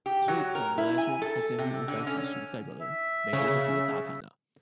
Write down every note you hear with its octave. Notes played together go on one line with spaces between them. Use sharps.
G4
F#3
A#4
E4
G#5
A4
C3
D3
C#4
E5
C#3